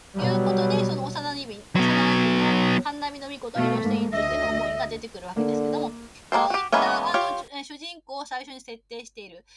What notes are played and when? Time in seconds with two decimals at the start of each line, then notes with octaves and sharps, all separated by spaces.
0.14 B2 F#3 G3
1.75 F#3 B3
3.55 B2 A3 F5
3.84 G#2 A#3
4.13 D2 D#5 E5
5.36 D3 A#3
6.32 G#3 A#3 A4 C5
6.50 F#4 G4
6.73 E3 G#3 A#3 B3 C#4
7.14 F4 G4 C#5